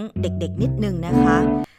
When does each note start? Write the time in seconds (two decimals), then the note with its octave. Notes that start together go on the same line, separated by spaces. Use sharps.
0.16 F#2
0.58 C2 C3
1.08 C2 D3 A3 B3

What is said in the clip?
เด็กๆนิดนึงนะคะ